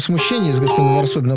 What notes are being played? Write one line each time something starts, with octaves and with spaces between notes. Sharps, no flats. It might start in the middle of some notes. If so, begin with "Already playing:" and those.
F4 G4 G#4
G#5 A#5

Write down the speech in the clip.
смущении с господином Варсобиным,